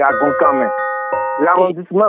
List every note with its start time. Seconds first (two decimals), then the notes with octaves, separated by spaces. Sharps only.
0.09 C5 D#6 F#6 A#6
0.26 C5
0.44 C5 G#5
0.78 D#6 F#6 A#6
1.12 C5 A#5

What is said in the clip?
Agoncamin. L'arrondissement